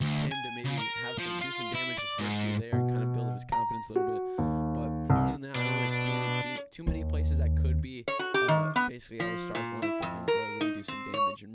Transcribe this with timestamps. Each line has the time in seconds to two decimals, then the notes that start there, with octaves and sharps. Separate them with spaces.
0.01 D2
0.31 G#5
0.65 C#3
0.77 A#4
1.18 F3
1.41 F4
1.74 E4
1.98 D5
2.19 G#2
2.72 B2
3.52 A#5
3.96 F#4
4.38 D#2
5.10 C2
5.55 B2 D4
6.87 D#2
8.08 C#5
8.19 F#4
8.34 G4
8.48 D#3
8.76 B3
9.20 F3
9.55 A#2
9.82 E4
10.02 F2
10.28 A#4
10.61 D#4
10.88 C4
11.14 C#5